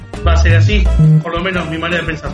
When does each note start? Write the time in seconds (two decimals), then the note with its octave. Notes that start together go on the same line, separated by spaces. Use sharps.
0.25 D2
0.49 G#2
0.72 A#1
0.99 D#3